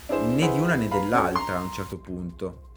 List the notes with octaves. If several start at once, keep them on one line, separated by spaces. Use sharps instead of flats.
D4 E4 G#4 C5 E7
E4 G#4 B4 C5 F#5
B4 F5 A#5 B5
C#4 F#4 A4
A#5 C6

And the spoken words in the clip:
né di una né dell'altra a un certo punto.